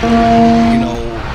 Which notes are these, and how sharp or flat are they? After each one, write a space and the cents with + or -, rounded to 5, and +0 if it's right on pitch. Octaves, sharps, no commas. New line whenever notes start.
A#3 -15 E4 +0